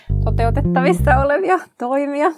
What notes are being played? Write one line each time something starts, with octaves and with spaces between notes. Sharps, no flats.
G1
F3
C2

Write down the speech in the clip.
toteutettavissa olevia toimia.